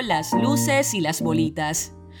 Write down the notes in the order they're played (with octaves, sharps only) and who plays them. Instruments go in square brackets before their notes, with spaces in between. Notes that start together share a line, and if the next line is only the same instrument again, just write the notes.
[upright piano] A5
A#2 A#5
A#2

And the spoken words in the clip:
las luces y las bolitas.